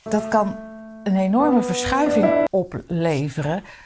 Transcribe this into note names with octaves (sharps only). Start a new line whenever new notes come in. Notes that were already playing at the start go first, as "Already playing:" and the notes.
A3
B3
D4
E4